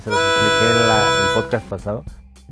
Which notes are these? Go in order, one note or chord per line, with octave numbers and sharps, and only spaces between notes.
E4 B4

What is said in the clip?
se los expliqué en el podcast pasado,